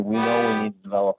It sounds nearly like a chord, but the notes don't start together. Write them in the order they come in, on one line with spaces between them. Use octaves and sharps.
G3 B3 G4